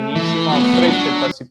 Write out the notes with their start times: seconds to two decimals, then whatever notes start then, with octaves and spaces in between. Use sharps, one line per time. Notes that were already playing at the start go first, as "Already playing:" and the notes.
Already playing: A3
0.16 E3
0.52 F#3 B3
0.63 A3
0.74 F#3
0.82 A3
0.88 F#3 D4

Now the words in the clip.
nisi imao sreće pa si